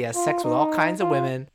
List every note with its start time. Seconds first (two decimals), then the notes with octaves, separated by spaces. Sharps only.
0.15 F4
0.44 D#4
1.01 F4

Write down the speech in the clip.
has sex with all kinds of women.